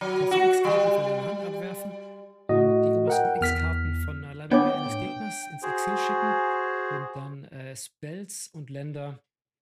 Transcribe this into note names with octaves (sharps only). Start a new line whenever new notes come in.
F#3
F#4
G3
A2 F#4 D#5
A#4 F#5 G5
E2 F6 B6
B3 D4 C#5 G5 D6
F#4 G#4 C5